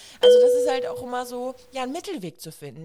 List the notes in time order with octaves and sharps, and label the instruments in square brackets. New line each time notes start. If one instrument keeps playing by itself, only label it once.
[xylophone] B4 G7